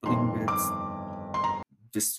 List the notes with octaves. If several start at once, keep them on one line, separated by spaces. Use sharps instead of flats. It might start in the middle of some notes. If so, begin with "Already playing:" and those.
G1 F2 C3 D#3 C6
D6
C6
A#5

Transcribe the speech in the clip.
bringen willst, bist